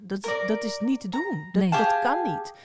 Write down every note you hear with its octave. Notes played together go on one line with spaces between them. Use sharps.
A#4 D5
A#5
G4 G#4 F5 A5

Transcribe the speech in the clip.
Dat, dat is niet te doen. Dat, nee. dat kan niet.